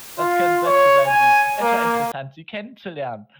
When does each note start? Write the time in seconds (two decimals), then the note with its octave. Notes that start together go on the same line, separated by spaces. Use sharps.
0.19 F4
0.66 C#5
1.07 G#5
1.62 A#3